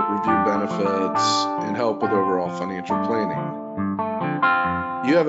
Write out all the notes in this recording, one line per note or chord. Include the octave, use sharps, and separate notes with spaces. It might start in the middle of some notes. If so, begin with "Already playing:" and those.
Already playing: F4 A4
F2 D4 G4
A3
F3
A3 D4
A2 D4 G4
F3
A2 C4 F4
F3
G2 A3 D4
D3 F3
G2
A3
D3 F3 C4
C4 F4
F2
F3